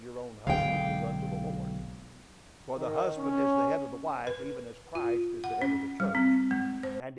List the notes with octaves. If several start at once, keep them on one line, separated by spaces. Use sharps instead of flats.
B1 D3 G#3 F5 G5
D#3
C#4
B4
F4
F#5
C#4
G3
C4
G#3
C5